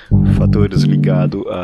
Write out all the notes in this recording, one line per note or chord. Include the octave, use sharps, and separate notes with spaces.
G#1 G2 D3 G3
D3 G3 A#3